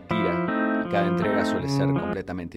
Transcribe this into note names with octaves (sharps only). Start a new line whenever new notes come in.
F3 E4
A3 C4 D#4
F3
A3 C4 D#4
C#3
F3 G#3